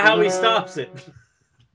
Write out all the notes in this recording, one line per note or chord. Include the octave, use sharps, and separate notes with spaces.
D#3
F3
F#3